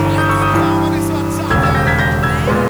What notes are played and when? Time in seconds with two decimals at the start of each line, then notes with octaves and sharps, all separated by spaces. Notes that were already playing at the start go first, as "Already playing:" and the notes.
Already playing: G1 G2 E3
0.18 D#6 G6
0.29 C#6 E6
0.42 D#6 G6
0.53 G2 E3 G3
1.50 E1 D#2 C#3 E6 G#6
1.62 E6 G#6
1.74 G6 A#6
1.87 G#6 B6
1.99 G6 A#6
2.23 E6 G#6
2.47 A#2 G#3 B3